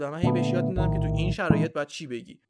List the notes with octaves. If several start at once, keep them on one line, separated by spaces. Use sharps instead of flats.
A#2 D3 A3 B3
A#1 A2 D#3
A#2 D#3 E3 G#3